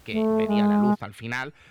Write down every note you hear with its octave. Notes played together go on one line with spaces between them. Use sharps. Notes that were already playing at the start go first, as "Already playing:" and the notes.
A3
G#3